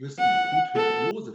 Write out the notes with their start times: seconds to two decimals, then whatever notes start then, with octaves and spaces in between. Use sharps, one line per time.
0.19 F#5
0.76 A4